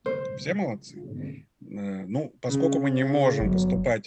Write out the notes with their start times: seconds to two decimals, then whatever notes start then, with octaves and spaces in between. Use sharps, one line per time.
0.06 C5
2.49 C#3 C#4
3.40 G1 F#3